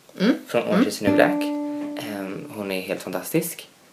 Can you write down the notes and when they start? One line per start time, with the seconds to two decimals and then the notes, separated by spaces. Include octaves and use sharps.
1.07 D4